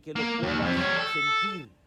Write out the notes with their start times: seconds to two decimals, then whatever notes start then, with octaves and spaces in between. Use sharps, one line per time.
0.16 A#3
0.43 D#2
0.62 F2
0.77 G3 C#5
0.97 A4